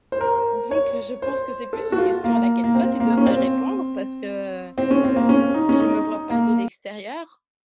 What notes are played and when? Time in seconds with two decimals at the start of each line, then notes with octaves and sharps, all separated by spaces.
0.12 C5
0.21 A#4
0.71 C#5
1.22 C5
1.73 A4
1.92 F#4
1.98 F4
2.24 A#3
2.64 A#3
2.75 C4
3.00 A#3
3.18 C#4
3.26 C4
4.78 C4
4.91 C#4
5.04 C4
5.16 A#3
5.29 C#4
5.54 D#4
5.69 C#4
5.80 D#4
6.30 A#3